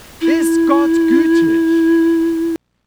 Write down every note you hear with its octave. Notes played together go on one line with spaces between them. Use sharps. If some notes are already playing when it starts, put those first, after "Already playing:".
E4